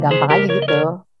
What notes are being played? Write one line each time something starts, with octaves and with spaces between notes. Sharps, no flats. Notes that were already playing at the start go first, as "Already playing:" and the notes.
Already playing: C#3 F3 A#3
G#4 C5
G4 A#4
A#4 C#5
D#5
A#4 C#5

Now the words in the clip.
gampang aja gitu.